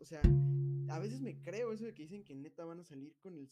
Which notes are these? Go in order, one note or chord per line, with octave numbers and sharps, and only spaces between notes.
C#3 F4